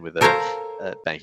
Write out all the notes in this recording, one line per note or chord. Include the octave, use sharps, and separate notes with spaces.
A4 A#4 C5 C#5 F5 A#5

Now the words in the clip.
with a, a bank